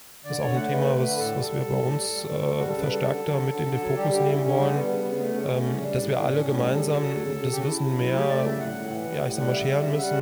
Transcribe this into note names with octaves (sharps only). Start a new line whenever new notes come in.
D3 D5
D3 C#5
A3 F#5
A3 B4
D3
D3
A2 A4
G3
A4
G3
G3
A2
G3
G3
G3
G3
G3 F#4
C#3 A4
B4
G3 A4
D3
F#3
D3
D3
D3
F#3
G3 G4
D3 G4
D3 E4
D3 C#4
G3 A3
G3 B3
C#3
C#3
A3
C#3 C#4
A3
C#3
G3 D4
A2
A2
B3
A2 C#4
A2
G3
C#3 A4
F#3
C#3
C#3
C#3
C#3 G4
F#4
C#3 E4
C#3
F#3
A3 G4
A3 D5
C#3 E5
A2 F#5
A2
E3
G3
A2
G3
C#3 E5
G3
C#3
G3 F#5